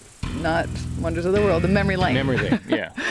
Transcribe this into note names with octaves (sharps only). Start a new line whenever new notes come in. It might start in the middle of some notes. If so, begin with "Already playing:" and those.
E1 B1
D#2 G#2 D3
C2 A2 D3 D#3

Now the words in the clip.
Not wonders of the world, the memory lane. Memory lane, yeah.